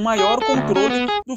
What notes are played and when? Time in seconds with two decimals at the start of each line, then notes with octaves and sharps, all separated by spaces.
0.18 G#4
0.42 A4
0.54 D2
0.76 C#4
0.90 B3
1.08 G#4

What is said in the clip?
maior controle do